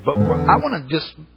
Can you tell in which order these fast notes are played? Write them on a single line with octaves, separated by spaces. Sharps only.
G#2 D3 E2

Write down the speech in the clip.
But I want to just